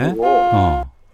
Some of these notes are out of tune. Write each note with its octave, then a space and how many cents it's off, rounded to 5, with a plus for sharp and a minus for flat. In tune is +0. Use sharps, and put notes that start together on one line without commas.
F4 +20